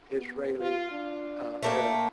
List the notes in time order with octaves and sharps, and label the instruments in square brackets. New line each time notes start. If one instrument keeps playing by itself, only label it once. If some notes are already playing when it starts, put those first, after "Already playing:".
[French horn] B3
F4
D4
[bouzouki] A3 A#3 G5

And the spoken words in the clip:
Israeli-Arab uh,